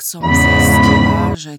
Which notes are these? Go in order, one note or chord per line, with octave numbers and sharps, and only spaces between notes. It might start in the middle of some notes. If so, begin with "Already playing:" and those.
E2 G#2 C#3 B5